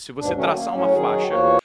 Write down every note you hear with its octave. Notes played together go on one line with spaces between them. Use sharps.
D#2 G#2 B2 D4
D#3 F#3 A3 C#4
A#3
A2 F#3 C#4
D#3 F#3 G#4
E2 F3 A#3 F#4 C#5